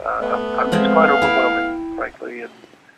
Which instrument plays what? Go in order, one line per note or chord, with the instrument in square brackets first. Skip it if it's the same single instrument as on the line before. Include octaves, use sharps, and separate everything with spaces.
[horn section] A3 B3
[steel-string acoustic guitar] F3 G#3 C4 [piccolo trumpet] F5
[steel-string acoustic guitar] E4 G5